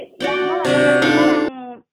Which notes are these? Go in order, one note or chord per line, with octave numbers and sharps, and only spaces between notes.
F#4 D5 G5
C3 F#3 D4 C5 D5
D4 D#4 F4 A4 F5